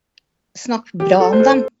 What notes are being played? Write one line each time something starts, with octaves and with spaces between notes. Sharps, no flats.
G4
A4
C5
A4